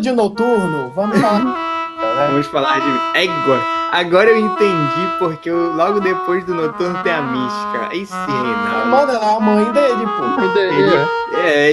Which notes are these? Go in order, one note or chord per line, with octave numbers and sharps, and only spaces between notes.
A#4
G#4
C#4
D#4
E4
F#4
E4
E4
D#4
E4
E4
F#4
F#4
E4
F#4
G#4
F#4
E4
F#4
D#4
A#3
G#3
F#3
F#3
A#3
B3
A#3
G#3
F#3
G#3
A#3
B3
D#4
E4
F#4
G#4
F#4
A#4
B4
A#4
G#4
A#4
G#4